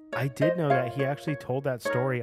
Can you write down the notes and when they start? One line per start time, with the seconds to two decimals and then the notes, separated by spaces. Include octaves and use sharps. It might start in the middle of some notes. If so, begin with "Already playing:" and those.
Already playing: D#4
0.13 C#5
0.41 C5 D#5
0.70 F4 A#4 C#5 F5
0.99 C#5
1.27 C#5
1.85 D#4 A#4 C#5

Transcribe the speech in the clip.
I did know that he actually told that story.